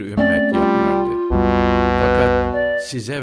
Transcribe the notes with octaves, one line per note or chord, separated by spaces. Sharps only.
A3 C4 C#4 D5
G3 F4
B1 F2 B2 G3
B4
D5